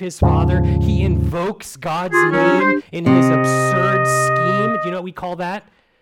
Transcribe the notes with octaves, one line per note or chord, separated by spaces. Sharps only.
D#2 G#2 C#3 F3
F4 G4 G#4
F#3 C#4 F4
D4 G4
C5
C3 D#5